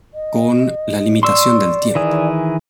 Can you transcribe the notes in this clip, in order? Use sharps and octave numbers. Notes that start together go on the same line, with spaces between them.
D#5
D5 C6 C#6 E6
D#3 E3 G#4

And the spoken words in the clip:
con la limitación del tiempo.